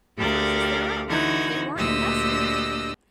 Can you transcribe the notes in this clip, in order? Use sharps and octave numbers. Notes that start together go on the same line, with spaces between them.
D2 G4 A4 A#4 D5 F5
D3 E3 D#4 F#4 G#6
D2 A#2 D4 G4 D#5 E6